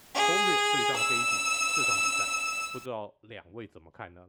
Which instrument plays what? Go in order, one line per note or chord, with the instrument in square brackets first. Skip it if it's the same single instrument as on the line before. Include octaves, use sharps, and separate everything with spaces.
[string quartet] G#4
E6